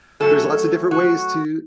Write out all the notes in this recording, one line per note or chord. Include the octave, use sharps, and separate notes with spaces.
F#3 A3 C#4 A4
F#4